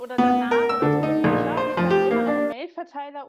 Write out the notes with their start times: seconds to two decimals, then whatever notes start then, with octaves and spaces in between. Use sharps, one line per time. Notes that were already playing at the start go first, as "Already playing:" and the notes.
0.18 B3
0.51 A#4
0.69 E6
0.82 D3
1.03 D#4
1.24 A#1
1.57 C5
1.77 F3
1.90 G4
2.11 A#3
2.27 D4